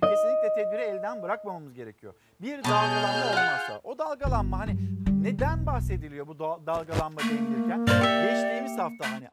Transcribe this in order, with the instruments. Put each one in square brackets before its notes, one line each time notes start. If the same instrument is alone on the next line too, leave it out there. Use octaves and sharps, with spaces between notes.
[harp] D#5
[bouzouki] B2 C#4 D#5 [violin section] G#4 F6 G6 [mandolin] A5
[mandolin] F4 F#5
[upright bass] G1 C#3
G2 F#3
D3 G3
E1 B1
[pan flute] A3 [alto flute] A#3
[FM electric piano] G2 A#2 [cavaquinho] C5 F5 [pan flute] D5
[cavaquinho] G4 E5 [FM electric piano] C#7
[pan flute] A3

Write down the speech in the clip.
kesinlikle tedbiri elden bırakmamamız gerekiyor. Bir dalgalanma olmazsa o dalgalanma hani neden bahsediliyor bu da- dalgalanma denilirken? Geçtiğimiz hafta hani